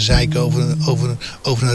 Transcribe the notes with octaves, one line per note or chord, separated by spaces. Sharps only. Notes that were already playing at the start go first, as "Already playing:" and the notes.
D3 D#3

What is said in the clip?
zeiken over een, over een, over een